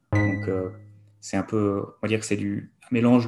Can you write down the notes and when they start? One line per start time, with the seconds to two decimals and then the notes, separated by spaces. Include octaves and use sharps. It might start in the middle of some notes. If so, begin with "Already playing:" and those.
0.13 G#2 B6